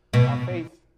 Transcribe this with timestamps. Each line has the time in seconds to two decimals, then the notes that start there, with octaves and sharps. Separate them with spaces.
0.13 B2